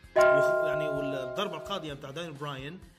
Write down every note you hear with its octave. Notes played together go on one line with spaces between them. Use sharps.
F#4 D#5 E5 G5 C6 F6